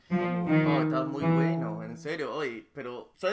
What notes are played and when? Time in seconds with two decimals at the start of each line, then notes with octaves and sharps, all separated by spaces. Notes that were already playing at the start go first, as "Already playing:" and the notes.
0.11 F3
0.48 D#3
1.22 E3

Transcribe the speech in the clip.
Está muy bueno. Oh, está muy bueno, en serio, oye, pero